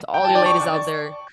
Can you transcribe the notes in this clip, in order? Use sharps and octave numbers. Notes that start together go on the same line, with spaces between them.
G5
A5
D5
C#6